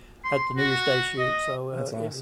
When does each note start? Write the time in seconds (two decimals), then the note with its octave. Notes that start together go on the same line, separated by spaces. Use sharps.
0.24 C6
0.57 F#4
1.18 D#5